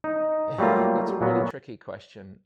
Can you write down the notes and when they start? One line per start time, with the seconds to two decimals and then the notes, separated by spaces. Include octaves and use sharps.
0.04 D#4
0.58 F#3 G3 A3 A#3 F4
1.21 A#2 F#3 B3